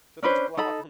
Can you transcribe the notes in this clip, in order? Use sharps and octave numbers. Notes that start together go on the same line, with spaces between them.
C#4 D4 B4 C5
D#4 A4 B5